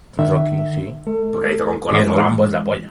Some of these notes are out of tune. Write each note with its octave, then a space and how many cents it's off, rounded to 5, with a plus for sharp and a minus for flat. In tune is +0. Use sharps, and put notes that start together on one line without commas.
D#3 -45 E5 +0
A3 -45 A4 +30
E3 +0 G#3 -10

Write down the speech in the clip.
Rocky, sí. Porque ahí está con Y el corazón. Rambo es la polla.